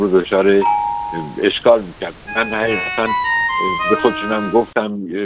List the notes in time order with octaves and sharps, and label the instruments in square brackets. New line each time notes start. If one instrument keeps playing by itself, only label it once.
[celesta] G#5 A#5
[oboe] G#5
F#4
B5
A#5
C6
D#5
D#4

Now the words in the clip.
رو دچار اشکال می‌کرد. من حقیقتا به خودشونم گفتم